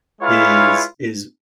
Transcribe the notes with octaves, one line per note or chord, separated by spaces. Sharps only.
G#3 E4 F4 B4 C#5 F5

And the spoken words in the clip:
is, is